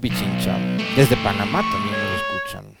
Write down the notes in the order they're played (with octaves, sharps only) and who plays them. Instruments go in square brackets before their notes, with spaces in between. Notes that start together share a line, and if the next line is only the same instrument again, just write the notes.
[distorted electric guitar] B1
A3 G4
[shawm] C#6
C#5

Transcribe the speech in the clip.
Pichincha. Desde Panamá también nos escuchan.